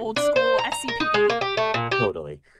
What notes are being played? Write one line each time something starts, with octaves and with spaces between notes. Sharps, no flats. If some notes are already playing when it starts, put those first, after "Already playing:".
D4
C5
A#5
A#5
A#4
D#4
G#3
A#3
G4
A3
A#2
G4